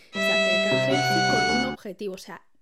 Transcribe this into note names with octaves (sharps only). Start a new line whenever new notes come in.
G3 E5
G3
G3
C3
C3 F#5
G3
D2
D2